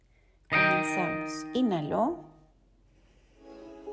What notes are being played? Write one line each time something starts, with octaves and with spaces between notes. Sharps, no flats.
D#3 D#5 F5 G5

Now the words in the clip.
Comenzamos. Inhalo.